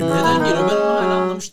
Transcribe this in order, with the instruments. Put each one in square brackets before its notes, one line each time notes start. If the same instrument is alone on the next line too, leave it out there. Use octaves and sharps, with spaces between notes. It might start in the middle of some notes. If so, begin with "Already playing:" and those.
Already playing: [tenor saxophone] E3
[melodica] C#4
E4
[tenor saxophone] D#3 [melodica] D#4
[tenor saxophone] E3 [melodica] C#4
[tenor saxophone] F#3
G#3
F#3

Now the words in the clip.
geliyor, Neden tabii. geliyor? Ben onu hala anlamış